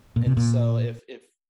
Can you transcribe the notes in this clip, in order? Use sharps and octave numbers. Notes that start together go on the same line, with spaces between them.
A#2
C3
A#2